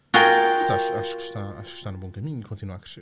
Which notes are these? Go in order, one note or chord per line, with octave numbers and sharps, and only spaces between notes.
F4 F#4 G#4 A#4 G5